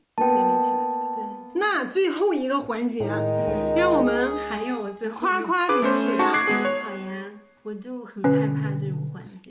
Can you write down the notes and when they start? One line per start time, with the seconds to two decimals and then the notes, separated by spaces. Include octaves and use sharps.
0.18 A#3 B3 G5 A5
3.00 A2 D#3 G#3 D#4
3.47 C#2
4.02 G#4
5.69 G#4 B4 D6
5.82 A3 C#4 C5
6.19 D#4 F#4 A5 C#6
6.33 D6 F#6 G#6 C7
6.47 G#3 B3 G#4
6.65 C#5
8.24 B2 D3 C#4 B4